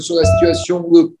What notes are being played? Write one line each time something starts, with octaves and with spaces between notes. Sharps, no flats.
F#2 E5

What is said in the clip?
soit la situation,